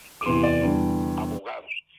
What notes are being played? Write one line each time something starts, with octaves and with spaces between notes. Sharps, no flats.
D6
E2 C3 E3 C6
D5
E2 D3 G3